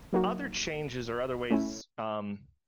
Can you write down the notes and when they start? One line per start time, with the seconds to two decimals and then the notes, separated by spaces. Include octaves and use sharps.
0.13 F#3 A#3 D#4 F#4
1.51 A3 C#4 E4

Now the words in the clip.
other changes or other ways, um,